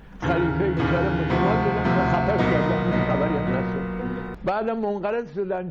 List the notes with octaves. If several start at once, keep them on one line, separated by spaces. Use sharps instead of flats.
D#2 C#3 E3
D#2 C#3 E3
D2 C3 F3
D2 C3 F3
B1 A#2 F#3 B3 D#4
B1 A#2 F#3 B3 D#4
A#2 F#3 B3
A#2 F#3 B3